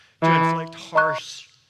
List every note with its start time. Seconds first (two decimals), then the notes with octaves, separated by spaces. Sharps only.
0.22 E3
0.95 D#5 A#5 C#6 F#6